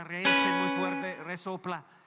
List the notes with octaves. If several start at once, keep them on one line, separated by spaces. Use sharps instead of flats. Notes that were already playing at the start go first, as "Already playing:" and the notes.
C#4 B4